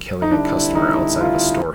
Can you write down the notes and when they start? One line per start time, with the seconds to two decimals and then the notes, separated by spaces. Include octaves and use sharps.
0.22 D#4
0.31 D3 G3 C4 D4 E4
0.75 D#4
1.21 F4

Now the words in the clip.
killing a customer outside of a store